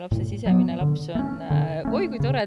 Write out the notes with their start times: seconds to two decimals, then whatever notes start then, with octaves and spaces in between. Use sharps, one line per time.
0.11 A2
0.46 F#3 B3
0.81 D3
1.15 A3
1.19 C#4
1.50 D3
1.85 A3 C#4
2.20 C#3